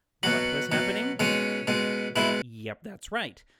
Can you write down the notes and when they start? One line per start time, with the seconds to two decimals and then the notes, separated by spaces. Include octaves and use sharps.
0.23 B2 F#3 F#4
0.72 B2 F#3
1.20 B2 G#3 C#4
1.67 B2 G#3
2.16 B2 G#3 E4